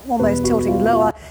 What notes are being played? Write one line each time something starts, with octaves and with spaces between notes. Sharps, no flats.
E2 B2 G3 B3 B4
F#4
F4
F4